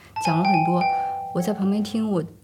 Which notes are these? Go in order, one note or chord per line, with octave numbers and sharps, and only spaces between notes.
A5
C5 E5 G5 G#5
G5
G#5
B4 D#5 F#5 G5
A4 C#5 F#5